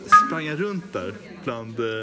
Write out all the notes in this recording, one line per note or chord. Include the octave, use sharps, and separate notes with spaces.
D#6 G#6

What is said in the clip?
sprang jag runt där bland eh,